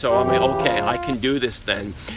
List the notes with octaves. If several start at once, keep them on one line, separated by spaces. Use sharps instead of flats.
F#2 G4
E3 G4
C#3
F3 F4
G#2